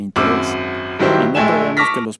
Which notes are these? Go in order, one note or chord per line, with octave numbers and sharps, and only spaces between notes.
G#1 F#2 D6 E6
G2 D#3 F#3 E4 G4 C5
A#1 G#3 A3 G5 G#5 E7
A5 C#6 D6 F6 A#6 B6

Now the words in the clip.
interés y no prevemos que los